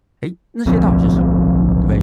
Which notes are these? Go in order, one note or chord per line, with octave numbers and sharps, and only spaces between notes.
D1 B1 F3 C4